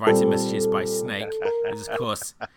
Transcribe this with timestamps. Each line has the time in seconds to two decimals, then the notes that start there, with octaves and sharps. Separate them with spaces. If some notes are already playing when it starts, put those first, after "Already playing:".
0.06 A#2 G3 C4 A4
1.45 A#4